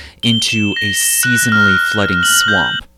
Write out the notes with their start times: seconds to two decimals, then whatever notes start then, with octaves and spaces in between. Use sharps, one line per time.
0.23 G7
0.48 E7
0.76 A#6
1.23 F#6
1.52 F6
2.23 F#7
2.48 G6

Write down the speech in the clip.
into a seasonally flooding swamp.